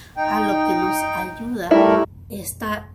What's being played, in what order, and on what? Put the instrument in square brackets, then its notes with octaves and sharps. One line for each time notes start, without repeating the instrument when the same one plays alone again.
[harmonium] D#4 G5
[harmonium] G3 A3 A#4 [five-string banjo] E4